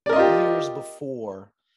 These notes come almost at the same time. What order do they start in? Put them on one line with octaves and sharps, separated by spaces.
D5 A#4 D#5 F4 G4